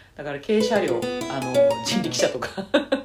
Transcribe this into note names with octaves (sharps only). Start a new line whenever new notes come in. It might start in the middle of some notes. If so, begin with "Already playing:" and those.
B4
G#3
F3
B3
E4
G#5
C#4
A#5
A#3
B2
D5